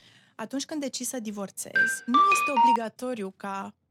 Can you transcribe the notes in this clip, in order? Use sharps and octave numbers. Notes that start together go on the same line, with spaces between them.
G6
D6
D#7
A#5